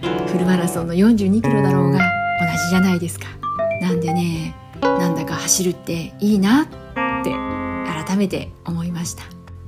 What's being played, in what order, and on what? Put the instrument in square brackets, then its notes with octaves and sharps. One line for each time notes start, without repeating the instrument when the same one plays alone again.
[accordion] D3 E3 [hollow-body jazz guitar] F#3 E4 F4
[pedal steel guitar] C#3
F5
[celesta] D6
E5
D7
A#4
G5
[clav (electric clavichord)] C#4 B4
[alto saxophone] A#3 [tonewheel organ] C4 [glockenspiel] A5 D6
[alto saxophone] G#3 [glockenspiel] D6